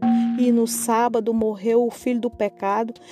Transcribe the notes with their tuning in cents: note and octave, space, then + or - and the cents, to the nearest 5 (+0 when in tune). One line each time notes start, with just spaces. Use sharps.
A#3 +0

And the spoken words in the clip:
E no sábado morreu o filho do pecado,